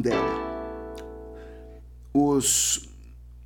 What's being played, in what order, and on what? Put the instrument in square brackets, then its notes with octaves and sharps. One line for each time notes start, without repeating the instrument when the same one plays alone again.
[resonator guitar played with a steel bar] A3 B3 C#4 E4 G4 A4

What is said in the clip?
dela. Os